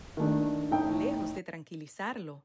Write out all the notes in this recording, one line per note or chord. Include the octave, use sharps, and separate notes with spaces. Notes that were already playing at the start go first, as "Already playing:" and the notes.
D#3 A3 D4
A2 A3 D#4 G5